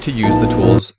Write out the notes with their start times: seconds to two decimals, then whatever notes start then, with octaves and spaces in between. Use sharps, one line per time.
0.23 A#1 A#2 F#3 B3 D#4 A5
0.62 A#2 F#3 B3 D#4